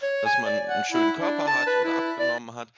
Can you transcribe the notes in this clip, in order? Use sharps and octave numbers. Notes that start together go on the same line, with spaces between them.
C#5
G#5
D5
F#5
E4
D4
A5
B4
E4
D5